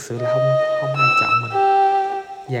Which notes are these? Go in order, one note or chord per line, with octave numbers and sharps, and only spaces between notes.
D#5
E6
G4